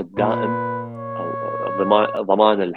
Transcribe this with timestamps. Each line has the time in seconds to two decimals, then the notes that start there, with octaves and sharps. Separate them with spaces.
0.17 A#2 B4
0.94 C#5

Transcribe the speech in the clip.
الدائم أو ضمان